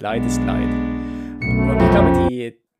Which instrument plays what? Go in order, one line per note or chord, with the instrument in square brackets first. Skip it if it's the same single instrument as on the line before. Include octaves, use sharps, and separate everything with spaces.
[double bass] B1 [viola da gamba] G#3 B3 D4
[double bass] B1 [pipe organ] F#2 A3 [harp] C#7
[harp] F2 [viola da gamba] C#4